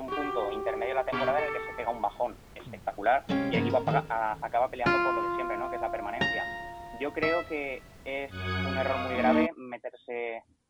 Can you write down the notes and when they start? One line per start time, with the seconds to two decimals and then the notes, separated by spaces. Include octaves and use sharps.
0.08 F#4 G4
1.12 A#2 G4
1.38 A4
3.29 C3 G#3 C#4 C#5 F5 G5
3.53 G#2 C#3 G#3 A#3 B3
3.70 A#4
3.87 D#3 D#4 A4
4.86 F4
6.21 A#5
7.22 E5
8.29 F#2 D#6 F#6 G#6 C#7
8.79 F5 C#6 D#6
9.09 A#3 D#4 D#5 A5 C#6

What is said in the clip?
un punto intermedio de la temporada en el que se pega un bajón espectacular y el equipo acaba peleando por lo de siempre, ¿no? Que es la permanencia. Yo creo que es un error muy grave meterse